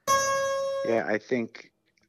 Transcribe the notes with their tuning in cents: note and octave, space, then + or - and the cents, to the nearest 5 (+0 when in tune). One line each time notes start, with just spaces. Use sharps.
C#5 -25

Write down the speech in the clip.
Yeah, I think